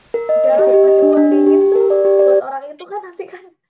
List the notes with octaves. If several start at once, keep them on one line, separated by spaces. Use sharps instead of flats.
A#4
D#5
D#5
G4
G4
D#5
D4
D4
G4
G4
G4
A#4
D5
G4
D5